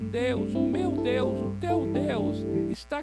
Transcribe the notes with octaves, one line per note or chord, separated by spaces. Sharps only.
G2 A3
C4
G3 A3 D4
C4 E4
G2 D4 G4
E4 A4
G3
G4 C5
G2
E4 A4
E3 G3
D4 G4
G2 A3 D4
E3 G3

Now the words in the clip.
Deus, o meu Deus, o teu Deus, está